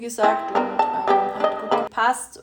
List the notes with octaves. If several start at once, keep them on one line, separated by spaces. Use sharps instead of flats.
C4 E4
B3 D4 A#4
A5
G3 B3 G4
D4 D#5
D3 A#3 B5